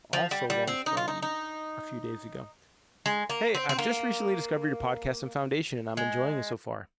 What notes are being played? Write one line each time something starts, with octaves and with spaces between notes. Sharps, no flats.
F3
G3
G3
C4
D#4
F4
D#4
D#4
G#3
A#3
C4
C4
A#3
G#3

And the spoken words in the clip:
Also, one from a few days ago. Hey, I've just recently discovered your podcast and foundation, and I'm enjoying it so far.